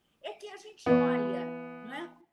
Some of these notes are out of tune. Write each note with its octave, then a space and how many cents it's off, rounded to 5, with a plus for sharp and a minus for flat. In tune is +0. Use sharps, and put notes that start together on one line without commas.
E3 +35 B3 +0